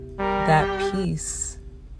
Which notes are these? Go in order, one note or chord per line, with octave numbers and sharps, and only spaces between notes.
G3 A#4
G4